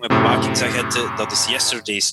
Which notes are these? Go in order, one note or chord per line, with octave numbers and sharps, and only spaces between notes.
F#2 A2 C3